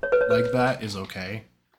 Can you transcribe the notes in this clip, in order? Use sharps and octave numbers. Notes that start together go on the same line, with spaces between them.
C#5
B4
C#5
B4